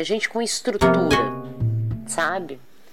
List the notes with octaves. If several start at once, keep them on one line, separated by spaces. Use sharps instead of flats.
C3 F3 A#3 B3
C#3 F#4 D#5 G#5
A2
A3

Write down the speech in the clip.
É gente com estrutura, sabe?